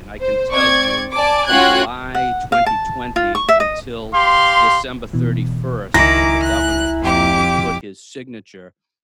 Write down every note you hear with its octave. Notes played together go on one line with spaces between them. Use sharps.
C5
C4 D5 C#6 G#6
D5 G#5 A5 D6
C#4 F4 F#4 G5 F#6 G#6
F#5
F5
A5
F4
C#6
E5
D#5
G4 F5 C6
B2 E3
C#2 D#3 E4 G#5 A#5 D6 A#6
F#6
F2 G4 D6